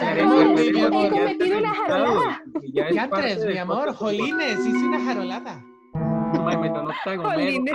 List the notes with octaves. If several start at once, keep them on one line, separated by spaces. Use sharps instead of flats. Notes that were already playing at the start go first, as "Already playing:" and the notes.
D#4 G4 D6
F#4
F#6
B3 F#4
F4 C6 C#7
D#3 E3 A3